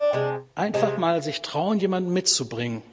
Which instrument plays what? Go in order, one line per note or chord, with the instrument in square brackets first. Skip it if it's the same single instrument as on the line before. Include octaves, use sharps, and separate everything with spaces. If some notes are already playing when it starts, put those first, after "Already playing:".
Already playing: [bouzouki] D4
C3 G#3
C3 G#3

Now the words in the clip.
einfach mal sich trauen, jemanden mitzubringen.